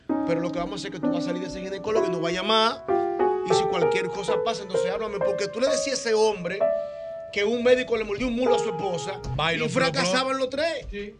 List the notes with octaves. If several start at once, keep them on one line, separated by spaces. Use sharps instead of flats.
C#4 D#4
C4 D4
E4 F#4
F4 G4
F#4 G#4
G4 A4
G#4 A#4
A4 B4
A#4 C5
C5 D5
C#5 D#5
D5 E5
G#4 A#4